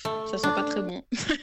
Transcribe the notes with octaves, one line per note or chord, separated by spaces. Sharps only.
A3
D4